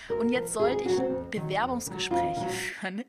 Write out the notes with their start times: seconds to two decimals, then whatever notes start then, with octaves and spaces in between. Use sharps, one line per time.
0.09 F#2 A#4
0.35 F3
0.59 F2 G#4
0.72 G#4
0.85 D#3 F#4
0.89 F#3
0.97 C4
1.10 F2
1.36 D#3 F#3
1.61 F2
1.86 D#3
1.90 F#3
2.11 F2 F4
2.37 D#3
2.40 F#3